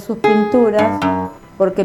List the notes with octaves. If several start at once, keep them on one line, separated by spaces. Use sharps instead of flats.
G#4
G2
F#2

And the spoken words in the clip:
sus pinturas porque